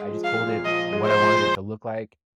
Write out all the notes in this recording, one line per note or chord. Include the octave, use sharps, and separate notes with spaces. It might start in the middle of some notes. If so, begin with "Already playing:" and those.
Already playing: G#3
F3
F5
A#2
F3 D#5
G#3
C5
A#2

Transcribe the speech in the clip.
I just told it what I wanted it to look like